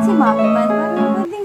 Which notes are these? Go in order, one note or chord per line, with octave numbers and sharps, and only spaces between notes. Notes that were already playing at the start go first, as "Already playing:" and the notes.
Already playing: A2 E3 A3 C#4 C#5
B4
C#5
E5
D#5
G#4
A2 G#3 C#4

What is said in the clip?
si mami man? Parang pwedeng